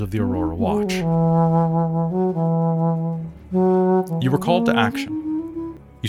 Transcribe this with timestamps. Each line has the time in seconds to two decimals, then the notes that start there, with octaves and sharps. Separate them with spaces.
0.17 A#3
0.23 B3
0.34 D#4
0.58 A#3
0.64 F#3
0.70 G#3
0.85 F#3
1.01 E3
2.11 F#3
2.34 E3
3.51 F#3
4.09 E3
4.21 F#3
4.45 A#3
4.92 C#4
5.07 D#4
5.23 D#4
5.39 E4
5.54 E4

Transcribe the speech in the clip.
of the Aurora Watch. You were called to action. You